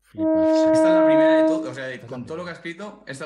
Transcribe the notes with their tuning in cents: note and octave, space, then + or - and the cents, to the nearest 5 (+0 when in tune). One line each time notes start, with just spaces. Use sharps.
D#4 +30